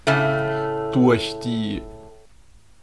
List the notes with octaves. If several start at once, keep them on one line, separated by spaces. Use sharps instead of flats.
A2 C#3 A3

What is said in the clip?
durch die,